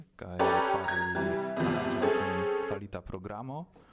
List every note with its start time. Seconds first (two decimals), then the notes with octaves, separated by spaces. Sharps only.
0.39 C#4 G4 A4 B4 D5 A#5
0.84 A#5 G#6
1.15 C3 E3 G3
1.57 E2 C3 F3
2.01 C4 C#4 G#4 A4